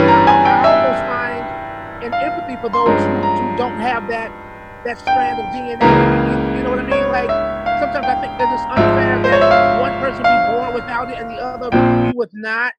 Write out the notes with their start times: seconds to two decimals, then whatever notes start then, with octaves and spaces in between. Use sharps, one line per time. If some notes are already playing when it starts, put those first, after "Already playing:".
Already playing: G2 E3 G3 C#4
0.08 A#5
0.27 G#5
0.45 G5
0.64 E5
2.12 F5
2.73 C6
2.86 G2 F3 G#3 C#4 A#5
3.23 A#5
5.07 G5
5.81 C#2 C#3 E3 A#3 A#5
6.91 C#5
7.29 E5
7.66 F5
8.03 G5
8.39 A#5
8.76 G#1 G#2 F3 E5
9.24 C5
9.32 C#5
9.41 E5
9.51 F5
10.24 F5
11.72 A#1 A#2 F3 C4 G5